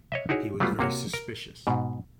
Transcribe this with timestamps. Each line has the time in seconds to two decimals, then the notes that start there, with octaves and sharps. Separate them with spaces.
0.12 C#5 D#5 E5
0.29 D#4 E4 F#4 G#4 C#5
0.60 F#3 G3 A3 B3 F4
0.79 C3 A#3 F#4 C#5
1.14 A#4
1.67 G#2 B2